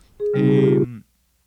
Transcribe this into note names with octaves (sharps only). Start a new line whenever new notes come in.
G#4
C#3 G3 C4 D#4
G#4
G4
F4